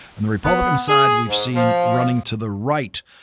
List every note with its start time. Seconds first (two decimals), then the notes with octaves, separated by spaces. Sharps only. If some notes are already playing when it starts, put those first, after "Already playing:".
0.44 B3
0.88 G#4
1.28 G#2
1.55 F3